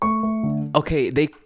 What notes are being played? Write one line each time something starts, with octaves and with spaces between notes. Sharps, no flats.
A3 C#6
A3
D3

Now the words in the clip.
Okay they